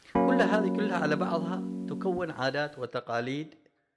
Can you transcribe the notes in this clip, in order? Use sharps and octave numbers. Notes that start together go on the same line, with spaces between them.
F#3 A#3 C#4 B5